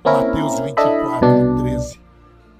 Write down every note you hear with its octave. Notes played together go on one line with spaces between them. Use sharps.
A#3 C4 C#4 E4 A#4
D4 E4 A4 D#5 E5 B5
C2 B2 D4